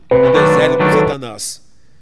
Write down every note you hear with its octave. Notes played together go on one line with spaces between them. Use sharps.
C3 B4
D#3 F#3 A3 D4
C3
D#3 F#3 A3 D4
A4